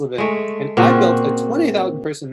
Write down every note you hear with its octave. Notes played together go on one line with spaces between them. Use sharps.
G#3 A3
A#2 C#3 C4 F#4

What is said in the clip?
Levin, and I built a 20,000 person